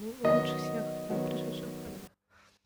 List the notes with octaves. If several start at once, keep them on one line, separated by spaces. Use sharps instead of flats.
D#3 F#3 B3 F#4 D#5
D#3 F#3 B3 F#4